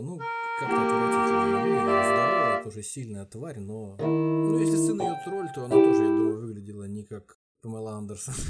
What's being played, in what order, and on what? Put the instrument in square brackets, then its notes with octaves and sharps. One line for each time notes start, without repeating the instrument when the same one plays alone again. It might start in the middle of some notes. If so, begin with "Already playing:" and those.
[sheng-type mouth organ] A#4
[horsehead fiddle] A#3 G4
[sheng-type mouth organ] F4 D5 E5
[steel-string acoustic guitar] D#3 E4
G5
E4 G4